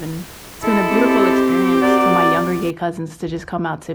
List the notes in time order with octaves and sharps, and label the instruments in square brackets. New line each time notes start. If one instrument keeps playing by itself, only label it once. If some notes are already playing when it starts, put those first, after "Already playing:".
[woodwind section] G#3 E4 A4
[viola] C4 G4
[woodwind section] F#4 A#4 D5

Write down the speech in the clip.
And it's been a beautiful experience for my younger gay cousins to just come out to